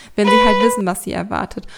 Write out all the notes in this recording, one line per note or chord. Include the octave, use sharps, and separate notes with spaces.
B4